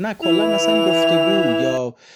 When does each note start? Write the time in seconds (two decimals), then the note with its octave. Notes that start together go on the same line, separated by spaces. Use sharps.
0.22 E3 E4 F7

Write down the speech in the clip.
نه کلا اصلا گفتگو یا